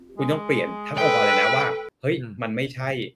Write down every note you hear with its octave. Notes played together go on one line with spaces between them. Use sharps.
G#3
A4 B4 G5